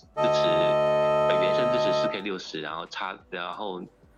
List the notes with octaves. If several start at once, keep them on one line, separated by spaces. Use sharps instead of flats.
D2 D3 A4 D#5